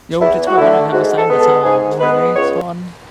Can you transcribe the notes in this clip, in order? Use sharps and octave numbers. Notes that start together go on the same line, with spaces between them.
E2 E4
F#4
D3 A3 E4
G#2 F#4
A4
G#3 B3
A4
G#2 G#4
G#3 B3 B4
C#2 C#5